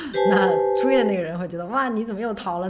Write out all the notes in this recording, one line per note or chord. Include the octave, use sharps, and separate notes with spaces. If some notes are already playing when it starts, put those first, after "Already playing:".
G4 B4 C5 G#5 A5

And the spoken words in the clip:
那追的那个人会觉得哇，你怎么又逃了？